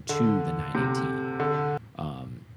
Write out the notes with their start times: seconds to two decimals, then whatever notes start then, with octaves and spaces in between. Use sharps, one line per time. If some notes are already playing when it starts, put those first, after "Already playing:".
0.09 D3
0.75 C3
1.40 D3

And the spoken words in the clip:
to the 918. Um,